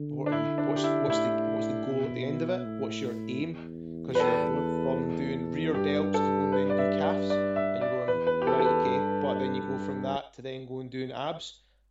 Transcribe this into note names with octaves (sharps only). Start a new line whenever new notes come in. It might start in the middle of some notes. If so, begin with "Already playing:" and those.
Already playing: D3
D4
E4
D4
G4
E4
A2 E4
B2
A2
E2
B4
A4
G2 G4
A4
B4
D5
E5
D5
D5
E5
D5
E2 B4
B4
G4
A4
A4
B4
G2
G2